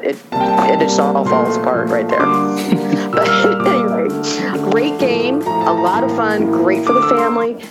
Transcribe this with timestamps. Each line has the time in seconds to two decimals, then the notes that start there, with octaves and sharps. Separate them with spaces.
0.32 C3 G3 A#3 A5
0.40 G5
0.48 A5
0.63 A5
0.80 C3 G3 A#3
1.25 A#2 F3 A3 C6
1.72 A#2 F3 A3
2.11 C6
2.19 D3 G3 A#3 D6
2.66 D3 G3 A#3
3.13 A#2 G3 A#3 E6
3.23 E6
3.28 F6
3.59 A#2 G3 A#3 D6
4.07 D3 A3
4.53 D3 A3
4.99 A2 F3 A3
5.46 A2 F3 A3 A#5
5.61 A5
5.78 A#5
5.93 A2 E3 A#3
6.39 A2 E3 A#3
6.86 D3 A3 D6
7.02 E6
7.18 C6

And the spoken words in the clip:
it it just all falls apart right there. but anyway, great game, a lot of fun, great for the family.